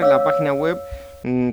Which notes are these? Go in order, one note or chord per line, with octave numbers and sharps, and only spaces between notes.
C#4 C#5 F5 D6 E6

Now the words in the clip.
en la página web Mm,